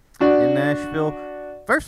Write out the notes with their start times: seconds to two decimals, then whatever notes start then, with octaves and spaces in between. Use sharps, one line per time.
0.20 D4 F#4 D5